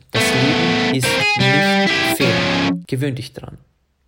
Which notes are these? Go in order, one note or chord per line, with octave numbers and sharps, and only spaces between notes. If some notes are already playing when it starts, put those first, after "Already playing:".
A3 B3
C4 A#4
G#4
G3
E4 G4
F3 C#4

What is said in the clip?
Das Leben ist nicht fair. Gewöhn dich dran.